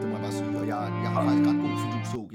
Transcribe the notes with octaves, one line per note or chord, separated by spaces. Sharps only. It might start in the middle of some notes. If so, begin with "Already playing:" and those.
Already playing: A2 G3 D4
A2 F3
D4
A2 F3 F4